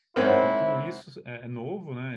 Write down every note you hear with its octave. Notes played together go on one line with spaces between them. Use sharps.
G#2 C4 E4 A#4 C5 C#5 F#5